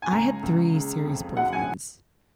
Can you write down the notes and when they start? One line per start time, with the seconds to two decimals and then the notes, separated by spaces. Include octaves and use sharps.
0.02 G#5
0.12 C#2 A#5
0.43 C#2
0.74 C#3
1.05 F2
1.37 F#2 F#5
1.53 G#5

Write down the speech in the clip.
I had three serious boyfriends.